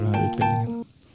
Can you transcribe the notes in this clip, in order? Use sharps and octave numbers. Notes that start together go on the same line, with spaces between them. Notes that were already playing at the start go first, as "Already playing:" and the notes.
Already playing: F4
A#3 G5 A5
A#3 G5 A5
A#3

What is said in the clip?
den här utbildningen.